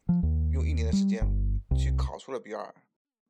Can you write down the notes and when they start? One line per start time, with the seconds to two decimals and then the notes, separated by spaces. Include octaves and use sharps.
0.09 F3
0.23 D#2
0.93 G3
1.21 G1
1.71 C2